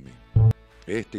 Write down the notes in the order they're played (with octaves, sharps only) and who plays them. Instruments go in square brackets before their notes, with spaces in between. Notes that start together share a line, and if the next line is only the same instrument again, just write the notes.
[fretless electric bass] A2